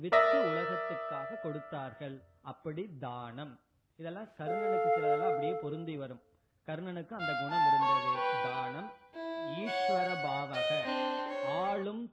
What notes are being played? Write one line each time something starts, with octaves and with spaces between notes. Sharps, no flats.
A#4 D5 E5 D#6 A#6
A4 F5
F5
A5
C#5
B4 G5
E4
C#5 F#5
F#5
D#5
C4 D4
C#5